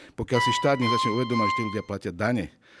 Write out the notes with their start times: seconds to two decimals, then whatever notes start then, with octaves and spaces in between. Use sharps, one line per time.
0.35 B5
0.82 C6
1.31 C6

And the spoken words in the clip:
Pokiaľ si štát nezačne uvedomať, že tí ľudia platia dane,